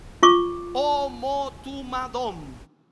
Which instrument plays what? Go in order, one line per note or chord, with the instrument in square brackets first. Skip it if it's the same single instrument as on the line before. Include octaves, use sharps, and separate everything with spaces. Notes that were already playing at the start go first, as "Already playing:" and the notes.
[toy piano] F4 C#6 D6